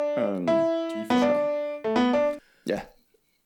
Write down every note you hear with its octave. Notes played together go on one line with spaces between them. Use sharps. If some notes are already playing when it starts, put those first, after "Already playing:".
Already playing: D4
E4
B3
D4
A3
B3
D4